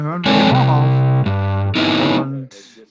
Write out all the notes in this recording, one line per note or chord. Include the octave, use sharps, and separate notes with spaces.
G#3 C4 D4 A4 C#5 G#5
C3 G3
G2
B3 D#4 E4